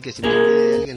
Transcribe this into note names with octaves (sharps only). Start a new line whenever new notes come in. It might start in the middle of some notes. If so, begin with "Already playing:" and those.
A#3 G#4